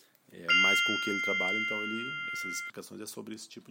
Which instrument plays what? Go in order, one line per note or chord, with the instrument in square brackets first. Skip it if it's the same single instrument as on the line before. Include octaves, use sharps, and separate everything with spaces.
[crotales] F6 C7 F7